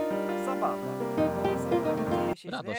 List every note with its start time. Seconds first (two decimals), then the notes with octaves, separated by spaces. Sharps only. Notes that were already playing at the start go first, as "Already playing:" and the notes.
Already playing: D4 D#4 F4 A#4
0.11 G3
0.29 F4
0.46 D4
0.64 G3
0.82 C3
1.00 A#3
1.17 F2 D#4
1.36 G3
1.44 G4
1.53 C3
1.71 A#3 F4
1.85 D#4
1.89 D#3
1.97 A3
2.07 F2 F4